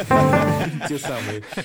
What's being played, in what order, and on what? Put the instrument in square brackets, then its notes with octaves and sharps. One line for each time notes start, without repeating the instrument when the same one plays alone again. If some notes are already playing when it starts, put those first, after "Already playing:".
[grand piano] G2 D3 A3 [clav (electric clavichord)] C4
[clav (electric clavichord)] D4